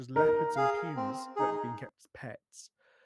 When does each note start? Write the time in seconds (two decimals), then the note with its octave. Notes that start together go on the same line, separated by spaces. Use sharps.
0.16 D#4 A#4
0.56 G#4 F5
0.96 C4
1.36 D#4 G#4